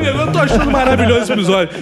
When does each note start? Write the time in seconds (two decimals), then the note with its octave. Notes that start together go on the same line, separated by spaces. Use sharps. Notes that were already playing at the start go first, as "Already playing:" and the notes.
0.01 G2
0.15 B2
0.27 D#3
0.50 F#1
0.90 F#2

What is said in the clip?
Eu tô achando maravilhoso esse episódio.